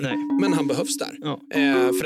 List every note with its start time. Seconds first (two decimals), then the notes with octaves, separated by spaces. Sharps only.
0.11 D4
0.30 C#4
0.47 D4
1.55 C#4
1.74 F#4